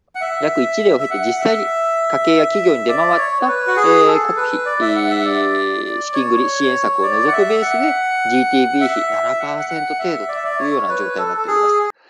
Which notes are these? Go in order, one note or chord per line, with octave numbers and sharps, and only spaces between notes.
F#5
E5
E5
F#5
E5
D5
C#5
C#5
B4
F#4
G#4
A4
B4
D5
E5
F#5
E5
D5
D5
C#5
D5
F#5
E5
F#5
E5
F#5
F#5
F#5
E5
D5
E5
D5
C#5
B4
A4
A4
G#4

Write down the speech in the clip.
約1年を経て実際に 家計や企業に出回った、えー、国費、えー、資金繰り支援策を除くベースで GTB 比7%程度というような状態になっております。